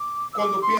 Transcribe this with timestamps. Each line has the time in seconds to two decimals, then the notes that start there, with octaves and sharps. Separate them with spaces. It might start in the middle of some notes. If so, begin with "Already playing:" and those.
Already playing: D6
0.33 E6
0.38 D6
0.62 C6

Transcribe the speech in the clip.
cuando,